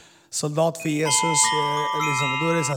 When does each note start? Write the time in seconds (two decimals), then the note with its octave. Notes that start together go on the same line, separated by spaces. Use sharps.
0.80 D#7
1.05 A5 B5 C7 G7
1.43 B5 D6 A#6 B6 G7
1.77 D6
2.00 E6 C7 D7 D#7
2.19 E6 E7 F7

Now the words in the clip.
Soldat för Jesus, eh, liksom, och då är det så